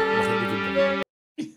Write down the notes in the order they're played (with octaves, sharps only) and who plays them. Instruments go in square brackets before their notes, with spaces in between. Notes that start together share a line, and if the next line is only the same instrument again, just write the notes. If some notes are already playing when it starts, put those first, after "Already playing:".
Already playing: [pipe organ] G3 C#4 G4 [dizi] A4
[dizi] C#5